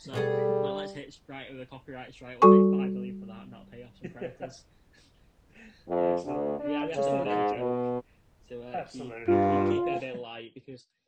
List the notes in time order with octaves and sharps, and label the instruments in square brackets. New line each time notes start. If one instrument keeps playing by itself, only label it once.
[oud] B2 G#4 A4 [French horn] G3
[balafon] G3 F#4 A4 G#5 C#6
[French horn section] F2
D2
D4
C#3
G#2
B2
[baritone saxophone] G2 [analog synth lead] F4